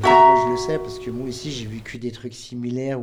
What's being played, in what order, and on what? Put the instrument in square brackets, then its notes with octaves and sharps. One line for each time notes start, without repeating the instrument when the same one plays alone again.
[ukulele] F#4 E5 A#5